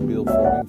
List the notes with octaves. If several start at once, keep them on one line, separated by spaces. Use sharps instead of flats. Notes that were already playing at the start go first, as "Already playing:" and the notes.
Already playing: D2 D3 G3 B3
C#5 E5
D5 F#5